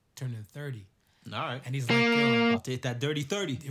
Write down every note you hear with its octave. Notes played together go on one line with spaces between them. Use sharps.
A#3